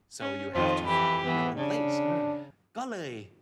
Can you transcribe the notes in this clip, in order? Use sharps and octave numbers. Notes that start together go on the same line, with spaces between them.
C#4
F2 D#3 F4 C5
E3 G4 B5
E3 B3
C#3 D4